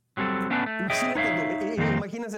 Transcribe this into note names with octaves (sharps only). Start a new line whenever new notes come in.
F#3 G3 C4 G#4 A4
A3 B3 C#4 D4 A4 B4
A3
G#4 C#5 D#5 E5 G5
D#4 C#5 E5 F5
F2 D#3 A#3 C4 D#4